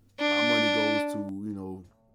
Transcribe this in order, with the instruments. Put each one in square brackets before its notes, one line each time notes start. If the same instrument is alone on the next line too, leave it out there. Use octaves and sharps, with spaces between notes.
[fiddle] D4